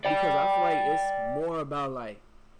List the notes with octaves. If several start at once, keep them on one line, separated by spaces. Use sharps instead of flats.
D5 G5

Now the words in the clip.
Because I feel like it's more about like,